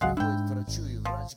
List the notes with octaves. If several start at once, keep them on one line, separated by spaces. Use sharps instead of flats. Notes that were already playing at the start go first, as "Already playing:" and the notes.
G#1 C#2 F#3 G#3 F5 F#5
G#2 G#3 D4 E4 G5
G#1
F3